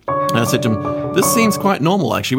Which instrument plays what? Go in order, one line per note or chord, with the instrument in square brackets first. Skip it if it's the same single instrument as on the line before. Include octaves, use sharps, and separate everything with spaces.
[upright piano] D3 C#5 C#6
F#3
D3 D5 D6
D3
D3 D5 D6
D3
F#3 C#5 C#6
D3